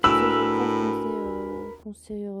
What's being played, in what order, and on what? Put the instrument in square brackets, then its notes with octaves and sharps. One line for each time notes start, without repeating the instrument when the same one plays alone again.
[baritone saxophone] A2 [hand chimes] D4 F#4 G#5 [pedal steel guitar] A#4 B4 [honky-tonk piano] E6